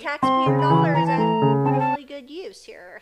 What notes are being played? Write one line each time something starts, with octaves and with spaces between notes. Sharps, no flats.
C4 C6
C#3
B5
E3
E3 A#5
A5
A3 A#5
C#3
C4 A5
G#5
A5